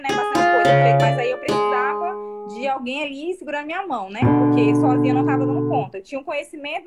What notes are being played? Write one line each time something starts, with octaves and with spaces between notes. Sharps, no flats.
G#4
F4
C#3
D5
G#3
B2 D3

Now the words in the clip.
né, bastante coisa. Eu falei, mas aí eu precisava de alguém ali segurando minha mão, né? Porque sozinha eu não estava dando conta. Eu tinha um conhecimento,